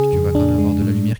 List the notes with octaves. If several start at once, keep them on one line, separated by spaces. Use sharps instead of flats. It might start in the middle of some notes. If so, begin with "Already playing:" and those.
Already playing: C#3 G#4
F2
F2 D4
G#3
A2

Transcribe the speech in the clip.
que tu vas quand même avoir de la lumière